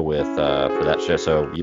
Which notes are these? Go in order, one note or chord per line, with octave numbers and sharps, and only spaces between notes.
C#4 E4
G#4 C5
G#4
F#4 A4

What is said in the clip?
with uh, for that show. So you